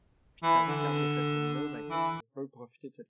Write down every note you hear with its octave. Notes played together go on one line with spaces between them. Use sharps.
E3
D3
E3